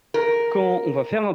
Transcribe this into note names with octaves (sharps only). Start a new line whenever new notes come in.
A#4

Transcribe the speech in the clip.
quand on va faire un